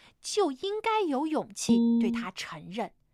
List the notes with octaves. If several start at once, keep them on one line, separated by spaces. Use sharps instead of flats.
A#3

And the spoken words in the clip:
就应该有勇气对他承认，